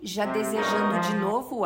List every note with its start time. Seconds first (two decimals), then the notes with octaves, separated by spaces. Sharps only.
0.23 C3
0.56 C2 G2 B2 C#4 D#4 A#4
0.91 F3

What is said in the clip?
já desejando de novo